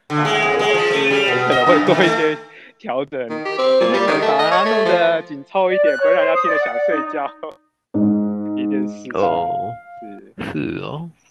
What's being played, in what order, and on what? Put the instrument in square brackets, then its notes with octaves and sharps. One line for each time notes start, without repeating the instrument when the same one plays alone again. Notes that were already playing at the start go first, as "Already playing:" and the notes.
[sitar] D3
G#3
F2
G#3
F3
A3
G3
B2
D#5
F#2
D#3
A3
[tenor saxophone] D#3
G4
C4
A#2
G3
D#3
A3
D#5
C#5
A3
F3
[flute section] D5
F#6
C#5
C5
D#6
D5
F#5
D5
D#4
[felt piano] G#2
F5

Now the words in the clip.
呃老师，我可能会做一些调整，就是可能把它弄得紧凑一点，不然让人家听了想睡觉。一件事哦，是是哦。